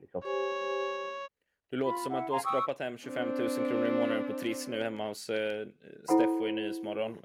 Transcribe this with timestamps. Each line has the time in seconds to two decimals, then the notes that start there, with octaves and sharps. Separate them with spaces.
0.25 G4 C5 C#5 G#5
1.84 F4 B5
2.09 E4 F#5
2.31 F5 G#5 A#5 C6
2.44 G5 C#6 D#6 E6
3.05 C4 D4
6.08 E4 A4 C5 F#5 B5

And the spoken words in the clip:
Liksom. Det låter som att du har skrapat hem 25 000 kronor i månaden på Triss nu hemma hos eh, Steffo i Nyhetsmorgon.